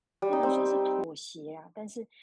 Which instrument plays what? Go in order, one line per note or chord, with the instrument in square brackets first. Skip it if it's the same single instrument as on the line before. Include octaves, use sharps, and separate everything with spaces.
[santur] G3
D#4
C4